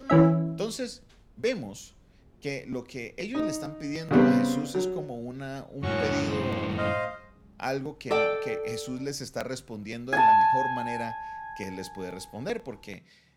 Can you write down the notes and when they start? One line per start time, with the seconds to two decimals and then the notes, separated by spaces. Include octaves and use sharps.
0.10 E3 C#4 E5
3.35 D#4
4.11 C#3 G3 B3 C4
4.75 F#3
5.83 F#2 A2 C#4 F#4 C#6
6.29 C5
6.77 C5 D#5 F5
8.11 A4 D5 G5
10.13 G#5 A5